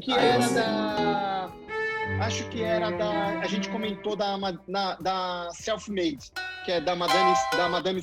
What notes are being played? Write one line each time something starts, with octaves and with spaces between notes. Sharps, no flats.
C#3 C#4 F#4 A#4
B2
C3
G#2
E2 G#4
A4
G2
F3
E4
G3
F#4
E5 G5 C6
B4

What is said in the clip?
que era da acho que era da. A gente comentou da, na, da Self-Made, que é da Madame, da Madame